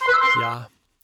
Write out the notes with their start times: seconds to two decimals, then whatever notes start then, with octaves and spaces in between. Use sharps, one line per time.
0.01 C6
0.07 B4
0.13 E6
0.20 C6